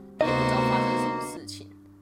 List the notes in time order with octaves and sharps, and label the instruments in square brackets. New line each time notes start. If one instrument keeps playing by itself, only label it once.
[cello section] D2 C3 [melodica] A#3 [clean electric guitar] B3 D#4 D#5 [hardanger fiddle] F#4 C5